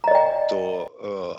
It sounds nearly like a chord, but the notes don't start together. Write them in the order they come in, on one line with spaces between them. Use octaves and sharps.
A#5 D#5 D5 G5